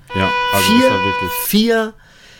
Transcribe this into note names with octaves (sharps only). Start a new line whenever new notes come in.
B4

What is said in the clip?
Ja, also vier, das war wirklich. Vier